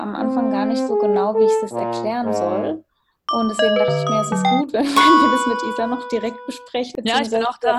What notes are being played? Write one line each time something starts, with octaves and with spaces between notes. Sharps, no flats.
C4
G#4
A4
A#2
G#2
D6
D#5
B4
D3
D#6
F#3
G5
B4 C#6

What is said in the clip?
am Anfang gar nicht so genau, wie ich das erklären soll. Und deswegen dachte ich mir, es ist gut, wenn, wenn wir das mit Isa noch direkt besprechen. Ja, ich bin auch da,